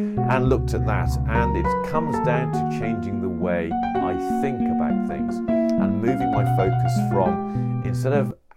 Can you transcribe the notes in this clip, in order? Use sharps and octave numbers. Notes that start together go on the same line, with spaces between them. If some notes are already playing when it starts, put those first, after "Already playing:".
Already playing: G#3
B2 F#4 F#5
C#2
B2
C#2
F#3 A#4 A#5
F#3 B4 B5
A#3 A#4 A#5
A#5
A4 A5
D#3
G#4 G#5
A#3 F#4 F#5
A#3 F4 F5
A#3
F#3
A#3 F#5
G5
F#4 F#5
C#4
A#3
A#3
G3 F4 F5
F4 F5
A#3
F4 F5
A#3 E4 E5
G3
C#4 F5
F#5
B2 F5
F#5
F5
B2
F#5
F5
G#3 F#5
F4 F5
G#3 G4 G5
B2
B2
G#3